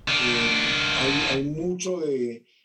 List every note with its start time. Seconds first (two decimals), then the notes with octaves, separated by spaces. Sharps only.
0.08 D#3 D4